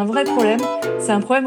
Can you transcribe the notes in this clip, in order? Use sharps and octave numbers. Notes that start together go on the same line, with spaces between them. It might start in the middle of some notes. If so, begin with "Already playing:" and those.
G4
G2 D4 F#5 G#5 A#5
G2 F3 C#5
B4 E5
B2 F3 A4 B4